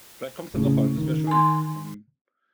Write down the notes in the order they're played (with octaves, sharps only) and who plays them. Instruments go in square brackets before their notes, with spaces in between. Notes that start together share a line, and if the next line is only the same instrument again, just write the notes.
[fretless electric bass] A2 C#3
D#3
[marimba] G#5 C6